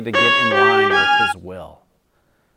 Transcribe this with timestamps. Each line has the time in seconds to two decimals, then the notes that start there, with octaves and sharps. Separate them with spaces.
0.14 C#5
0.54 G4
0.93 G#5 F6